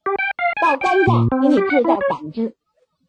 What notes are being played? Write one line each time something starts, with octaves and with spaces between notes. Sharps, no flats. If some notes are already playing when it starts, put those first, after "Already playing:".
G4
G5
F5
G#5
G5
A#2
C4
G4
F#5
E4
C#5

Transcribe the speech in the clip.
到肝脏给你制造胆汁，